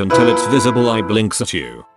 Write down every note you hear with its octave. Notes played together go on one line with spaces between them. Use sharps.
A#2 A#3 E4 B4